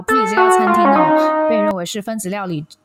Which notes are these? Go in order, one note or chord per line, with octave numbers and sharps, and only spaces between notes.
A4
F#4
F4
C#4
D#4